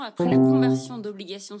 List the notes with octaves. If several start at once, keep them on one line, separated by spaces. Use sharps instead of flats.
F3
B3
C3